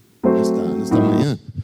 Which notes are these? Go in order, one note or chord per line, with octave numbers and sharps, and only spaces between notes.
F#3 A3 C4 F#4 C5
A2 F#3 A#3 D#4